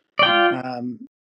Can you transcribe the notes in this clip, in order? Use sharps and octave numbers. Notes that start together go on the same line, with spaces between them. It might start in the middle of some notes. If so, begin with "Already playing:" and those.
F4 D5 G5